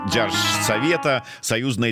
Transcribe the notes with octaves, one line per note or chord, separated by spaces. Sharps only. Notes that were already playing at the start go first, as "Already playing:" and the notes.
Already playing: C4 D4
E3
G#2 F4
E4
E3 D#4
D4
C#4